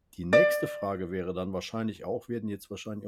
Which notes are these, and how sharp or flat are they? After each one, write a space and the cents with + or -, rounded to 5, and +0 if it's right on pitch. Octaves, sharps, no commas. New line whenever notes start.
D5 +20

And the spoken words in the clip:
die nächste Frage wäre dann wahrscheinlich auch, werden jetzt wahrscheinlich